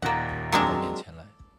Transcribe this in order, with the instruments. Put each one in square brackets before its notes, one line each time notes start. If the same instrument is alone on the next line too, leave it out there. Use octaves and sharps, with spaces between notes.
[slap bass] D#2 A#2 [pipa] A#3 F#5
[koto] F#3 G#3 C4 [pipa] D4 A#4